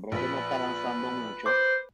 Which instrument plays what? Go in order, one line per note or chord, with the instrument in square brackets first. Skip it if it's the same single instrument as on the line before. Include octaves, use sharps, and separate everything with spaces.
[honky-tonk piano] A#1 B6 [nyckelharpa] B4
[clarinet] C5 [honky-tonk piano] D6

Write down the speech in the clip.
Brogdon no está lanzando mucho.